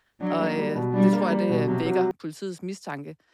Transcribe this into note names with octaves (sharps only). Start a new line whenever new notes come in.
F#3 D4
A#3
G3
B2
G3 D4
A#3
G3
B2
C3 F#3
F#3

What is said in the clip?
Og øh, det tror jeg, det vækker politiets mistanke.